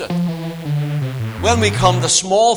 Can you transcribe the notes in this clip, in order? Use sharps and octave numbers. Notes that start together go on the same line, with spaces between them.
F3
E3
D3
C3
A2
F2
G2
B2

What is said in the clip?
it. When we come to small